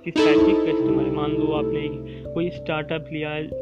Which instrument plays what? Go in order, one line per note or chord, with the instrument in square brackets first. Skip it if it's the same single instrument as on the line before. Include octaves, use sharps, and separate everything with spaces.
[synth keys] D#4 E4 A4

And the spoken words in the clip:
किस टाइप की कस्टमर है। मान लो आपने कोई स्टार्टअप लिया